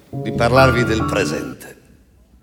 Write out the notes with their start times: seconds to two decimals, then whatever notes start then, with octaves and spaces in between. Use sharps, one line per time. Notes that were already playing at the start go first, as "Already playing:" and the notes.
0.13 C#3
0.35 F1
0.56 E2 D6 F6
0.78 E2
1.00 D3 C#6 E6
1.22 D3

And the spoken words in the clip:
di parlarvi del presente.